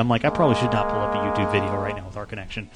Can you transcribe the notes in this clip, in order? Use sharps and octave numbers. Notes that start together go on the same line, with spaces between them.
G#3 A#3